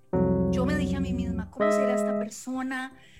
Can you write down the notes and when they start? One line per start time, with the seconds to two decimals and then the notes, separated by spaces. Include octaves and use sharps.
0.13 C2 F2 F#3
1.60 G#3 D#5 E5